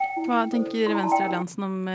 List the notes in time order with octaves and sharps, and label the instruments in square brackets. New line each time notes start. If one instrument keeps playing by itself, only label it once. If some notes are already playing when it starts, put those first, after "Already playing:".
Already playing: [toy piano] G5
E4
A4 C5
E4 C6
A#5
A5
G5
G4 A#4